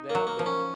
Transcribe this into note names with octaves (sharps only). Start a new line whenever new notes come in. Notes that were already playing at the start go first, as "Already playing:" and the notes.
Already playing: D#4
A#3
F#3
A#3
F3
C#4